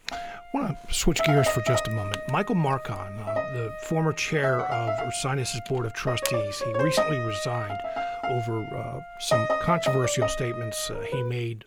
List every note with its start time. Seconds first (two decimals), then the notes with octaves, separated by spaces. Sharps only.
0.11 F5
1.19 E5
1.28 F5
1.37 E5
1.46 D#5
1.67 E5
1.74 D#5
3.27 E5
3.36 D#5
4.44 E5
4.59 F#5
4.72 F5
4.87 E5
4.98 F5
6.07 D#5
6.22 C#5
6.34 D5
6.61 C#5
6.74 C#5
6.79 C5
6.97 D#5
7.70 F5
7.84 E5
7.96 F5
8.23 F5
9.31 D#5
9.50 D#5
9.68 E5
9.86 D#5
10.04 D5
10.22 D#5
10.94 A#4
11.12 B4